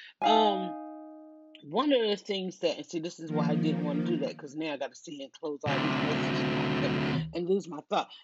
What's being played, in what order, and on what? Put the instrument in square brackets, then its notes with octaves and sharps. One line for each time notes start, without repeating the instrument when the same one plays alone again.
[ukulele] D#4 F5 G#5
[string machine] D#3 F3 A#3
[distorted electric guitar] D2 C3